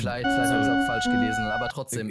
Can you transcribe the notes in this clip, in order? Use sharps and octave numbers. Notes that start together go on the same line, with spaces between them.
C#4 F#5
B3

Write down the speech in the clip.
Vielleicht, vielleicht also, habe ich es auch falsch gelesen, aber trotzdem.